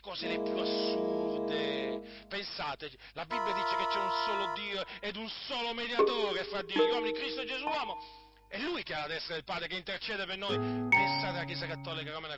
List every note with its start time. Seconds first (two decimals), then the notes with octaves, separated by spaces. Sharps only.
0.21 G#3 A#3 E4
3.31 F4 A#4 E5 B5
5.99 G4 G#4
6.76 D#4 A#4
7.67 A5
10.48 A2 B3 G#4
10.92 C#3 G5 A#5 C#7